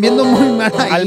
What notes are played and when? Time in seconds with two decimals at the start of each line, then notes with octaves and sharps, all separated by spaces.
0.03 G#3 A3 B3 D#4 G4 G#4
0.22 C3 G#3 G4 A#4 C5
0.35 A#3 C4 E4 G#4 B4 C#5
0.73 E3 G3 A#3 C4 D4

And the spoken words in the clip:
viendo muy mal ahí. Al